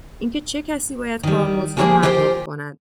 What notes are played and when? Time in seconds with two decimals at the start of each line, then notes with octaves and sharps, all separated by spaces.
1.23 D#3 G3
1.77 F3 G#3 A#3 F4 G4 G#4
2.02 F4 G4 A#4 C5 D5 G5